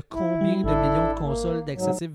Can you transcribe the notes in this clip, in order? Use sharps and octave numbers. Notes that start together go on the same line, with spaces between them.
E4
G3
G#1 D4 E4 A4
A#3
G#2 F#3